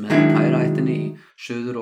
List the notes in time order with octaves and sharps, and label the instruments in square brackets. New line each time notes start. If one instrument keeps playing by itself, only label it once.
[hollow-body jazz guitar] D#3 F#3 G#3 D4 E4